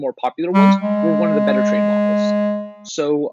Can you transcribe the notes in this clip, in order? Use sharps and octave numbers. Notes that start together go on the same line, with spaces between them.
G3
G#3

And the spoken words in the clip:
more popular ones, were one of the better trained models. So,